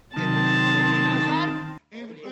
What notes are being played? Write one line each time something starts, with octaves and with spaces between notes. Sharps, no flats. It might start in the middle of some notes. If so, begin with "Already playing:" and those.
C3 D#3 F#3 C4 A5